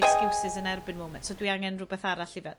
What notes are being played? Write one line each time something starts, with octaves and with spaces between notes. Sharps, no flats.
G#4 D#5 G5 G#5